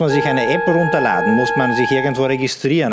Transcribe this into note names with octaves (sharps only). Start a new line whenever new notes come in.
A#4 G#5 A5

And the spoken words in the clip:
man sich eine App runterladen? Muss man sich irgendwo registrieren?